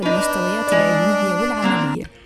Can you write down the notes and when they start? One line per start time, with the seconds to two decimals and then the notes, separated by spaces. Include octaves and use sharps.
0.02 D4 D#4 B4
0.67 G#3 D5
1.62 F#3 A#3 C4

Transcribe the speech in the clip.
المستويات العلمية والعملية.